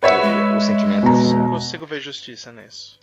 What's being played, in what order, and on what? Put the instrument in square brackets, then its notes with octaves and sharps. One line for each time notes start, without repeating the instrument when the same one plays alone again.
[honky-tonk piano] B4 C#5 E5 [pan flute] F#5
[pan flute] G#3
[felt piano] B2 A#5